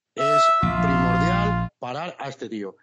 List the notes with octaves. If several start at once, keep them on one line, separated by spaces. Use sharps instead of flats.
E5
A#1 F4